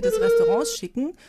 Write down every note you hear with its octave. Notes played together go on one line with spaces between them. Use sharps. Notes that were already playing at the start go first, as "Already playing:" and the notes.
B4
A4
A#4